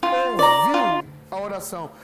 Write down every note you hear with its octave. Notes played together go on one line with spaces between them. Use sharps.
F4
D5 A#5
F4